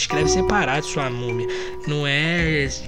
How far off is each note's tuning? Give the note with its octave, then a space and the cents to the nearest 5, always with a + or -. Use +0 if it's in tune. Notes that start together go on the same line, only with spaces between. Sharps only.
F#4 +0 B5 -25 D6 +0